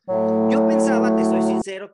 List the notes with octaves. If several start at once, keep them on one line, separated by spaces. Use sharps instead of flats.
A2 F#3 A3